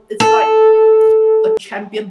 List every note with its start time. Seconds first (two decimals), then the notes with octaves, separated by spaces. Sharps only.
0.20 A4